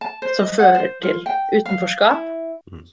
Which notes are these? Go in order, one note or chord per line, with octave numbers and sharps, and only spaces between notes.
A5
C5
D#5
F#5
C5
F4
G5
F5
E4